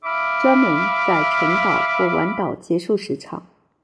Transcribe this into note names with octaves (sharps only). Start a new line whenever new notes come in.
E5 F5 B5 D6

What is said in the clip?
专门在晨祷或晚祷结束时唱。